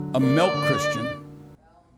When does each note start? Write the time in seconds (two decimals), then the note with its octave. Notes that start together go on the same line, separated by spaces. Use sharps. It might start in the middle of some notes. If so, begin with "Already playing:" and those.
Already playing: D3 F#3
0.23 A#3 D5
0.54 D3